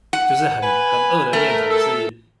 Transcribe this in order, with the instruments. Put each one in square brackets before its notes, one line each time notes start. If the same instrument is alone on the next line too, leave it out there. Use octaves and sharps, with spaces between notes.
[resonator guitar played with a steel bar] F#5
[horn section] B4 G#5
[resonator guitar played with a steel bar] A3 [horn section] A#4
[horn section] A4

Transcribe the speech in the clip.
就是很很恶的念头，是